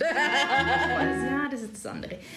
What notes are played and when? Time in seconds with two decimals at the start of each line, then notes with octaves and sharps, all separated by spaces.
0.10 F4 F5 G#6
0.58 E2 E3 G#6
0.96 C#4 F#4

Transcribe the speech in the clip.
ja, das ist das andere.